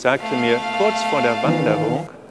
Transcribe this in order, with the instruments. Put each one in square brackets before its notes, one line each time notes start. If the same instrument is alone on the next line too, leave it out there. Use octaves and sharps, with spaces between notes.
[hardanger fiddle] A3 [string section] F5
[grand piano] D#3 E3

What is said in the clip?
sagte mir kurz vor der Wanderung,